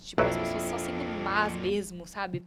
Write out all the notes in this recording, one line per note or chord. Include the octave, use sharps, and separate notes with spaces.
B1 F2 F#3 A#3 D4 E4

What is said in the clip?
Tipo, as pessoas só sendo más mesmo, sabe?